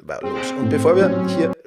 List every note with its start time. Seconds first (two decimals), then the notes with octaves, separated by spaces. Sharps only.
0.23 C4 G#4
0.62 A2 C4
1.01 F#3 C#4